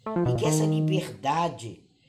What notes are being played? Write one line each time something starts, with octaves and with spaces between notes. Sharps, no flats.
A3
F3
B2
A#2
D#3